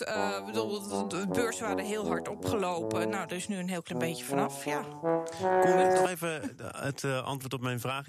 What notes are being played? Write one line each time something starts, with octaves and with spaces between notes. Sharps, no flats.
G2
A2
G2
F#2
F#2
E2
F#2
A2
B2
C#3
D3
E3
F#3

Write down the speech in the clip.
Uh, bedoel, de beurzen waren heel hard opgelopen. Nou, er is nu een heel klein beetje vanaf, ja. Koen, Punt. nog even het uh, antwoord op mijn vraag.